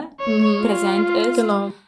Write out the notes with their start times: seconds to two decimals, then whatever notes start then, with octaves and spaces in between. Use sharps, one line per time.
0.20 C#5
0.60 F4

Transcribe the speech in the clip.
mhm. präsent ist. Genau.